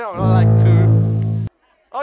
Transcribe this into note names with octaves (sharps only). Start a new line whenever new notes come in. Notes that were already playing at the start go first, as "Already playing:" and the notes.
A1